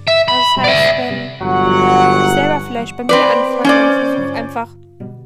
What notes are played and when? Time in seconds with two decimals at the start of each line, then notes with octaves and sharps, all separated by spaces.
0.08 E5
0.28 B5
0.64 D5 E5
1.42 G1 F#3 F#5
3.09 C4 B4 D5
3.65 C#4 C5 D5